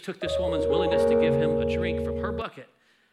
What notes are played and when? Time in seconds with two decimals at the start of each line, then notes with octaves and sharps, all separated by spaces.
0.22 D#5
0.25 D#2 C#5
0.48 A#4
0.59 D#4
0.70 G#4
0.87 C#5
0.91 A#3 A#4
1.24 C#3
1.58 D#2